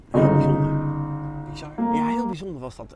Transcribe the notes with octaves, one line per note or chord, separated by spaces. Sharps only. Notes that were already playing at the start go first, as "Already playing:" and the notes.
G1 C#3 D#4
A#3